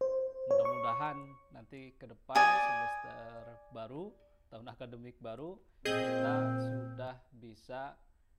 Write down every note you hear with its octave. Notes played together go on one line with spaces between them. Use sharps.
C5
C#5
C#6
D5 G#5 D#6
A#2 C4 G#4 C5 D#5 G6